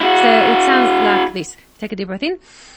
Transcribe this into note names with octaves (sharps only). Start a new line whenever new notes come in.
E4 F#4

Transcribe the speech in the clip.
So it sounds like this. Take a deep breath in.